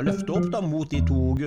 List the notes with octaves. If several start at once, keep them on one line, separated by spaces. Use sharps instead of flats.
G3
F3
E2